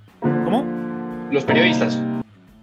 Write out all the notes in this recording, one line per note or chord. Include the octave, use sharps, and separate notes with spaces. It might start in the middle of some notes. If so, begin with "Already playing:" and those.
D3 F3 A#3
C3 G3 A#3 D#4